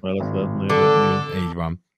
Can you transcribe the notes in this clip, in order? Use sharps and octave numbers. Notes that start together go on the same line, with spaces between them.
G#1
D3 A4 D6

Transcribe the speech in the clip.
Mellett lehetne érvelni igen. Így van.